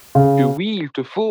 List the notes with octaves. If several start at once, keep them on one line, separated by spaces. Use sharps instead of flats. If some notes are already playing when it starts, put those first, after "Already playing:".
C#3